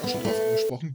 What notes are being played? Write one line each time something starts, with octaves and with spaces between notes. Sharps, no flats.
B3
E4
A3